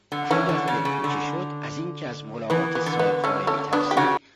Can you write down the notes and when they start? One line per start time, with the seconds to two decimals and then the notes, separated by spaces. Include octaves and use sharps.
0.12 D3
0.31 E3 A3 C#4
0.49 D3
0.68 C#3
0.85 C#3
1.04 D3
2.50 E3 B3
2.75 B3
2.86 D3
2.99 B3
3.24 A3 C#4
3.47 A3 C#4
3.73 B3 D4
3.91 G4
3.97 C#3 D4 F#4